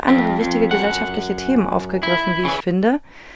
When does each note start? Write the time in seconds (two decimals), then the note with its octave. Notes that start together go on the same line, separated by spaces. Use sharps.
0.09 F2
0.40 F2
0.71 F#2 F#5
2.03 E4
2.45 C#3 E3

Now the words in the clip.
andere wichtige gesellschaftliche Themen aufgegriffen, wie ich finde.